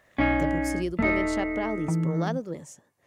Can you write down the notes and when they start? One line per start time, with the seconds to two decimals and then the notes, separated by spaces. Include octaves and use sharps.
0.18 B1 C#4 D#4
0.99 D#1 A3 D#4
1.88 E3